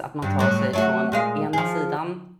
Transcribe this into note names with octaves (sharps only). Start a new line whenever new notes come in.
G2
A2 F#3
F#3 A3 F#4
A#2 G#3 F5
F3 G#4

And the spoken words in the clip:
att man tar sig från ena sidan